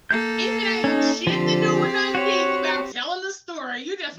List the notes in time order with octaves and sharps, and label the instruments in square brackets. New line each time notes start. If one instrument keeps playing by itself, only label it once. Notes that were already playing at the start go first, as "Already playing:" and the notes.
[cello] A#3 A4 [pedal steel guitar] G6
[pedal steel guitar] C#4 D#4
[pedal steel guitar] D3 F3 [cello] C4 G4
[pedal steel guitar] F#4 C#5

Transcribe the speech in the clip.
if it ain't shit to do with nothing deep about telling the story, you just